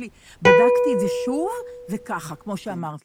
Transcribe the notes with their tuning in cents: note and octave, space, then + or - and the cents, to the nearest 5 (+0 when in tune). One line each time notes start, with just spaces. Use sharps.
B4 -10